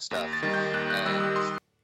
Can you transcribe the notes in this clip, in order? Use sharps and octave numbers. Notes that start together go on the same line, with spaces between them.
D#2
A6
D#3 G3
G6
D#2 F#6
F#6
D#3 G3 E6
D#6
C6